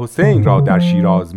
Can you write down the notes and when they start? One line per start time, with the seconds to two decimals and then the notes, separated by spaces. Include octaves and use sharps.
0.22 C#3
0.34 G#2
0.46 C3
0.58 C#3
0.70 F3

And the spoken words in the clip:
حسین را در شیراز